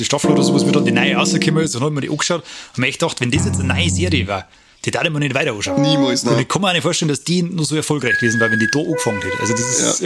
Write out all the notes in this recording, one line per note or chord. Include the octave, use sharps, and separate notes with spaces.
F3 G3 D4 E4 F4 A#4
F#2 C3 E3
C#4
G#6
B4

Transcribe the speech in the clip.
Staffel oder sowas, wie dann die neue rausgekommen ist und habe mir die angeschaut und mir echt gedacht, wenn das jetzt eine neue Serie war, die darf ich mir nicht weiter anschauen. Niemals, Und nein. ich kann mir auch nicht vorstellen, dass die nur so erfolgreich gewesen wäre, wenn die da angefangen hätte. Also das ist Ja.